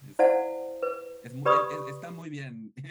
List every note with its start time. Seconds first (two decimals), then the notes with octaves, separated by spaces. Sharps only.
0.19 E4 C5 D5 F5 F#5 A5
0.83 B4
1.45 G4 B4 D5 B5 C#6 D#6